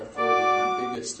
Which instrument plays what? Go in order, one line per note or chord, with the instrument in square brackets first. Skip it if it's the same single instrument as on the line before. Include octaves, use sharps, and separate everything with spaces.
[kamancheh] F#4 D6 [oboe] D5